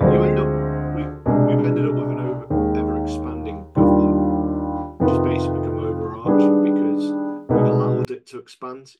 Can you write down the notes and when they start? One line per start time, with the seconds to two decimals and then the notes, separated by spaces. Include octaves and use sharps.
0.01 D2 D3 F3 G#3 C4
1.26 C2 B2 G#3 D4 G#4
2.50 D#2 D#3 G#3
3.75 D#2 D#3 G3 D4 F4
5.00 F2 C3 D#3 B3 F4
6.24 D#3 G3 B3 D4 G#4
7.49 C2 B2 G#3 B3 D#4